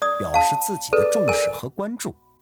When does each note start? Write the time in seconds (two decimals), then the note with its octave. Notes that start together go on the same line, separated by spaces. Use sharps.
0.02 D5 D#6
0.34 F5 A5
0.93 A4 B4 D5
1.28 A#4 G#5